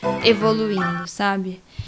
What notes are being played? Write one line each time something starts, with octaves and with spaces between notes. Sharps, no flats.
C2 B4 A5
A1 C7 C#7
D#3
G5 C#6 D6 E6 F#6 A6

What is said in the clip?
evoluindo, sabe?